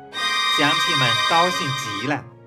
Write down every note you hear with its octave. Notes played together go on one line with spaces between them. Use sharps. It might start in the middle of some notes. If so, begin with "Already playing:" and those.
C6 D6 D#6 G6 A#6